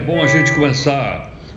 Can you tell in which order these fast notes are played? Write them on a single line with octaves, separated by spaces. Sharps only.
C#5 G4 E4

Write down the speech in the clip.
bom a gente começar